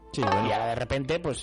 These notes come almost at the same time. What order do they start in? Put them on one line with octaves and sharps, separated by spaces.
C#4 G4 A4